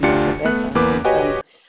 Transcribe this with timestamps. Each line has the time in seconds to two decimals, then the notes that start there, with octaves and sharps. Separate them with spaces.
0.03 D2 D4 F4 G4 C#7
0.45 A3 B3 F#6
0.75 E2 A#3 B4 D6
1.05 F#4 G4 B4 C#5 D#5 G#5